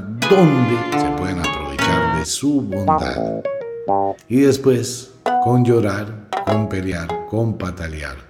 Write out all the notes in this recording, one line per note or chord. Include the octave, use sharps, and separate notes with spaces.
D4 F4 G#4 B4 G#5
D3
G#4 C#5
A#2 E3 C#4 A#4 B4
C#5
D#3
B1
A1
C#5
A#4
G2
B3 F#5
F#3 G3
E4 G#4 C#5
G#4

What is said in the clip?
donde se pueden aprovechar de su bondad. Y después con llorar, con pelear, con patalear.